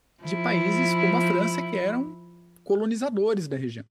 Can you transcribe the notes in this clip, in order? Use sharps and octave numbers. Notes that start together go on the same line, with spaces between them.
F3 E4